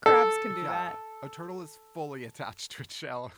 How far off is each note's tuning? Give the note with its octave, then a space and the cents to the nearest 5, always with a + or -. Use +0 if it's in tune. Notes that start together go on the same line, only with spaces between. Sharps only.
A4 -5